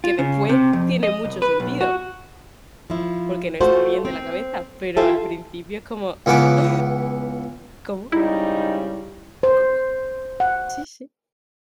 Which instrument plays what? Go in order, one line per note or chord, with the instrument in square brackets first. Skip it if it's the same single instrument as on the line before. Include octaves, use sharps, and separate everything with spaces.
[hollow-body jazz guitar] F4
C#3
C3
F2
D#5
C2
B4
B1
F#4
[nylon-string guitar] F3 E4
A3 F4 F#4 A4 C5
C4
E4 F4 G4 A4 E5 G#5
[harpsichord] C#2 E3 B3 D6
[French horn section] G#2 C#3 G3 [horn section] D#4 [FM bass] E4
[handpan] C5
F#5